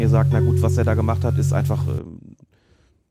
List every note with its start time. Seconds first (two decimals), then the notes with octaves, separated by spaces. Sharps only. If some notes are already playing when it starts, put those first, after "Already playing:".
Already playing: F#2 C#3
0.31 F#2 F#4
0.78 F#2
1.24 C#3
1.70 F#2